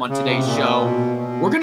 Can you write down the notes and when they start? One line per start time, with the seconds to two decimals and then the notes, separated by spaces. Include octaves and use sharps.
0.09 C#3
0.26 C3
0.45 A#2
0.81 B2
1.17 B2